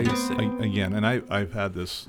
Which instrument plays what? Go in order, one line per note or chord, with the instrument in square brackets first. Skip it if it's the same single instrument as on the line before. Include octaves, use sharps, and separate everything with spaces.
[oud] B3 C4